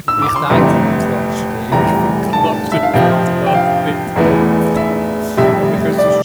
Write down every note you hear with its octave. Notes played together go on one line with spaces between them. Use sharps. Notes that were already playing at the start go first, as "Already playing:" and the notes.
E6
D6
C6
G1 F2 C3 E3 A3 A#5
F1 E2 C3 G3 A#5
A5
E5
F5
F2 C3 F3 G5
G5
F5
E1 E2 E3 A3
E5
F1 F2 C3 G3 E5
D5